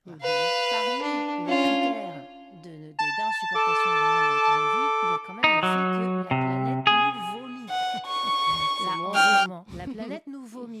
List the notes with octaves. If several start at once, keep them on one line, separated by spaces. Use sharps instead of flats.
B4 F5
D4
C#4 F4
A5
A4 D6
D#4
F#3
C3
G#4
F#5
C#6
G5 F6